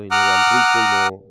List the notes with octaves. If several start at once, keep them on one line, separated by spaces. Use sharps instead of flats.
F#5 A#5 D6 D#6 F6 F#6